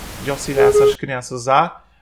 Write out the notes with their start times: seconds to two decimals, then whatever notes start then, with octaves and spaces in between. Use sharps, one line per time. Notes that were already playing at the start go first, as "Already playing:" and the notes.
0.57 G#4
0.74 G#4